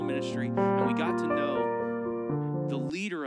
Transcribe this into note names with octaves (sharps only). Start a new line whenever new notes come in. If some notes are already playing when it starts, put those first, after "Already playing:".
Already playing: A#2 G3 F4
C4
A#2
G3
A#3
F4
D5
A#4
A#3
F4
D3
F3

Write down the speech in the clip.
ministry. And we got to know the leader